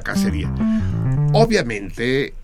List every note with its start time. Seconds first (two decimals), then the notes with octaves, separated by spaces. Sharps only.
0.15 G3
0.29 D#2
0.44 C2
0.60 A3
0.80 F#2
0.92 A1
1.05 C3
1.17 D3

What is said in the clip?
cacería. Obviamente